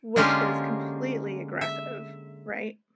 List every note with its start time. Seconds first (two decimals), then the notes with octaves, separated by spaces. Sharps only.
0.16 D3 G#3 A#3 C#4 F4 G4
1.61 E5